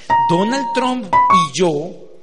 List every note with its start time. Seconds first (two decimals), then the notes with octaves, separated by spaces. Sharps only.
0.10 A#5
1.13 B5
1.30 C#6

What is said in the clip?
Donald Trump y yo